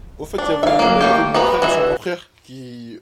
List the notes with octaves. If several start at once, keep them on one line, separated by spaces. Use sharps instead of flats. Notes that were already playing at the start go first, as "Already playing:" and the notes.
D4
E5 F5
F#3 A#3
A3 A#3 G4
B3 F#4 A#5 B5
E3 F#4 E5